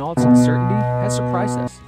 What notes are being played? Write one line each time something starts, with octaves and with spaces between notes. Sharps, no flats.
B2